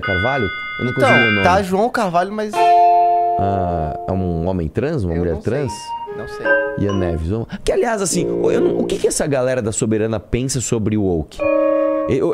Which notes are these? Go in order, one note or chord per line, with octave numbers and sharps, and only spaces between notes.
D#6 F#6 C7
E6 F#6 G6 C7 D7 F7
F4 A4
A#5
G#4
D#4 C#5 B5
F4 C6
A#1
D#4 C#5 D5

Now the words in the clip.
Carvalho? Eu não consigo ver o Então, nome. tá João Carvalho, mas Ah, é um homem trans? Uma Eu mulher não sei. trans? Não sei. Ian Neves. Que, aliás, assim, não- o que, que essa galera da Soberana pensa sobre o woke? Eu,